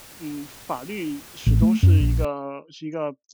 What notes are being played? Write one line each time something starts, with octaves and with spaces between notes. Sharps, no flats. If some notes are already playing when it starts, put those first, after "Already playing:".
A1
A3
F#2
A#1